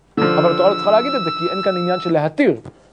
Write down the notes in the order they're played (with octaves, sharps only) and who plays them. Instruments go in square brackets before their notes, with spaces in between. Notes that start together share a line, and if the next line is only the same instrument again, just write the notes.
[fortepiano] D3 F3 [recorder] E6